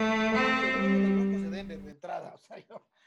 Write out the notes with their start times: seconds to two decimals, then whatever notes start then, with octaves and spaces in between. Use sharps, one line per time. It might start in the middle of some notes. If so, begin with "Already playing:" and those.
Already playing: A3
0.34 C4
0.76 G3